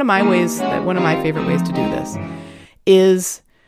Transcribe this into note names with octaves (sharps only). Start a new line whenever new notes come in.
E3 G3 A#3 D#4
E3 G#3 C#4 F#4
D#3 G3 C4 F4 A#4
F3 A3 C4 D#4
G#3 C4 D#4 G4
F#2 C#3 E3